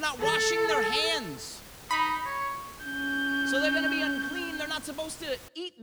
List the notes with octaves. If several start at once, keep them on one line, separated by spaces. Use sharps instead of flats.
A4
D#4 B5
C#5
C#4 G6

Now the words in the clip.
not washing their hands. So they're gonna be unclean. They're not supposed to eat